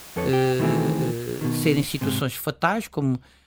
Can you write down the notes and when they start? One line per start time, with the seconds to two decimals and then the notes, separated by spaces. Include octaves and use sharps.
0.16 F2 A4 B4 C#5
0.33 G4
0.60 D#3 E3 A3 C4 G#4
1.41 B2 D#3
2.01 G#2 C3